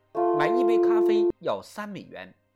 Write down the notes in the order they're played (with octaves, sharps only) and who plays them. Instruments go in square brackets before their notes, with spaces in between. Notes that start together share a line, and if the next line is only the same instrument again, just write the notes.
[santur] A3 F4